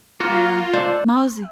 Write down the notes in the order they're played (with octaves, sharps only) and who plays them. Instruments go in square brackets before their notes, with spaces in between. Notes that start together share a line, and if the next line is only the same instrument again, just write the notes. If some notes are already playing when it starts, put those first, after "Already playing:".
[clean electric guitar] A#3 F#4 [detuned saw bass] F4
[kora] D4 [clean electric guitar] A4 C5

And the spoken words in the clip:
Ja, ja. Mausi.